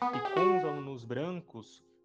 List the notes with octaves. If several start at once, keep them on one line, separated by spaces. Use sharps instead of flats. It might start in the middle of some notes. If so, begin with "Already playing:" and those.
B3
G#4
G4
F#4